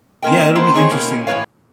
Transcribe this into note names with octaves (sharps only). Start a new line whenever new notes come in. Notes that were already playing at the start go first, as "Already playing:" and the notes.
A#3 C4 C#4 A#4 D#5 G5
A#3 B3 E4 F4 B4 C5
A3 C4 D4 D#4 G#4 C#5
B2 A#3 C#4
A2 E3 F4 B4 C#5 F5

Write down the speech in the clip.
yeah, it'll be interesting